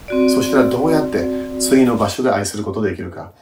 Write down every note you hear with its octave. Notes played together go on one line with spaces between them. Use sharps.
C4 F#4 D5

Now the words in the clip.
そしたらどうやって次の場所で愛することができるか。